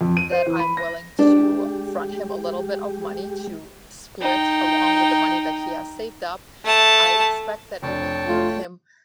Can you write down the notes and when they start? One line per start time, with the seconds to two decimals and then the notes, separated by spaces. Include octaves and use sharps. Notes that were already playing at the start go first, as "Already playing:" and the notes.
0.01 F2
0.17 D#7
0.32 C5
0.47 E3
0.59 B5
0.77 A#6
1.19 G#3 D4 G4
4.21 D#4 G5
6.65 A3 A5
7.83 F1 D4 C#5 G5 A5
8.28 A3 F4